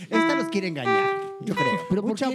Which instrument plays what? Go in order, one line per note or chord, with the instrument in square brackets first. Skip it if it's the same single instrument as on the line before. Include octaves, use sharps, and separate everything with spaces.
[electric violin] E4
G4
B4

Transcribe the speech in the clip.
Esta nos quiere engañar, yo creo. Pero ¿por mucha qué?